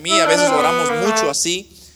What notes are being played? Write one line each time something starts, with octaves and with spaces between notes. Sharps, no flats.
E4
D4
D4
C4
B3
A#3
A3